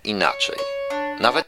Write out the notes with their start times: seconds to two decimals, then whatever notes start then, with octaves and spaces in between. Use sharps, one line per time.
0.25 C#5
0.58 C#5
0.90 D4
1.24 C#5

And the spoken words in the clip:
inaczej, nawet